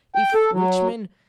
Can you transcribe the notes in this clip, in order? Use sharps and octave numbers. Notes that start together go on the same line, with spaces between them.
G5
A4
F#3